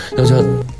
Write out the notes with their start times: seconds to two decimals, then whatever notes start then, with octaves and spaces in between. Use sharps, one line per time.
0.12 G#4
0.24 D#3 A4
0.39 F#3 C#4 G#4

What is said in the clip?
要叫